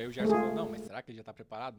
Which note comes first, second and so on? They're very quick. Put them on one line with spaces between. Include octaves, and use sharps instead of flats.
G#3 A3 G#4 F4